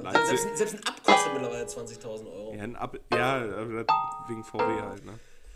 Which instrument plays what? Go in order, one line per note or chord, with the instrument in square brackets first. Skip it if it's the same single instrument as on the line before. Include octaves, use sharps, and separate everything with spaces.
[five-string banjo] A#4
G#4 B4 D5 E5 G5
[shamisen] F4 C5 D#5 [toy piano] A4
[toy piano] G5 A#5 D#6 [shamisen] A5
[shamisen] A#3 C4 [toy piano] A4 B4 A#5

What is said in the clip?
Leipzig- Selbst, ein- selbst ein Ab kostet mittlerweile 20.000 Euro. Ja, ein Ab ja wegen VW halt, ne?